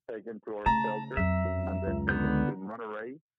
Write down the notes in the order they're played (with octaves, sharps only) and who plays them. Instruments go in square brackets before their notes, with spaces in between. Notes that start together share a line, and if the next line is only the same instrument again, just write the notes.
[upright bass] C#3 A3 [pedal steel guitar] A5 [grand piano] A#5
[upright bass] F2 F#3 [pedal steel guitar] E5
[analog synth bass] F#2
C#2
[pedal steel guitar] D3 B3 G6